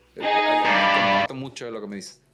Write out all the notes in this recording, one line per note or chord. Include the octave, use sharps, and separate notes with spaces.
D#4 G#4
G2 D5 B5